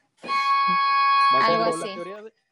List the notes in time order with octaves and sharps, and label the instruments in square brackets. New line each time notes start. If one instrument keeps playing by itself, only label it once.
[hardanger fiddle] G#5 C#6